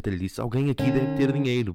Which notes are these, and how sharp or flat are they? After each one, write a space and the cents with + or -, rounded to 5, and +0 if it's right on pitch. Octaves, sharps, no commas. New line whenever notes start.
D3 +40 C#4 -30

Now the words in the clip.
até lhe disse: Alguém aqui deve ter dinheiro